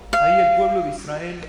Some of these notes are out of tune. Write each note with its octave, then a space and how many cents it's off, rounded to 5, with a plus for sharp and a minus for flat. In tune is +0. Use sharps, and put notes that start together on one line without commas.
F5 -25